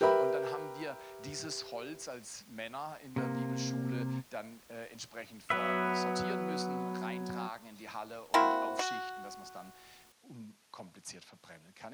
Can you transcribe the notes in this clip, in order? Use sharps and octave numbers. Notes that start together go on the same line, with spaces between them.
G4 A#4 B4 E5 B5
C3 A#3
F#3 B3 B4 E5
A#3 C4 E4 F#4
F#4